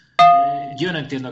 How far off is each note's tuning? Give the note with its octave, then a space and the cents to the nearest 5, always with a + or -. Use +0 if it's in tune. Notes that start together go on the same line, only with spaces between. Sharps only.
F5 +0 D#6 -15